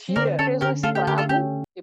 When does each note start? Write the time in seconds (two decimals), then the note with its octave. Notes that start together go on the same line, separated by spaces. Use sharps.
0.16 D3 A#4 D5
0.39 C#4 A4 C#5
0.61 D3 G4 A#4
0.83 A3 F4 A4
0.95 G4
1.07 D3 G4 A#4
1.18 F4 A4
1.29 C#4 G4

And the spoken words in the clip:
tira... ele fez um estrago, e